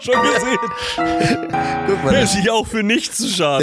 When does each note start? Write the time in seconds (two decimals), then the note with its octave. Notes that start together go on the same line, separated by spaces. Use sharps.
0.13 B4 A#5 D6 A#6
0.98 E3 F5 E6 B6
1.53 E2 C#3 G5
2.10 G3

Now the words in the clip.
schon gesehen. guck mal, Er das, ist sich auch für nichts zu schade.